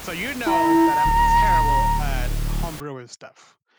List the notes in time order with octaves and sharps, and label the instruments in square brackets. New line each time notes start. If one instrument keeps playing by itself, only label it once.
[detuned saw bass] E4 [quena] A#5
[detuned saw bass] D1